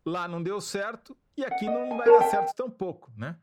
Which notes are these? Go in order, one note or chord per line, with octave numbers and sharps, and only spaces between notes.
F#5
D#5
G#5
A#4 C#5 A5
E5 G5